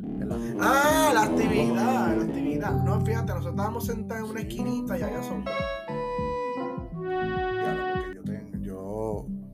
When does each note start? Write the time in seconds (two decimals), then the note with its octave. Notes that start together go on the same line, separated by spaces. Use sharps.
0.02 D1
0.29 A#2
0.54 G#2
0.83 C#2
1.06 G#2
1.25 E2
1.40 F2
1.56 A#2
2.06 A2
2.27 C#2
2.46 D3
2.69 F#2 C3 G4
4.59 B3
5.02 G#3 B3
5.46 C#5 E5
5.88 B4 A5
6.57 C4 F4
6.96 F#4